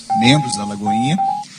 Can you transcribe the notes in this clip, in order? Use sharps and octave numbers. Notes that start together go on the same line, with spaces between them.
G5
G#5
G5
G5
G#5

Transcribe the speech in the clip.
membros da Lagoinha,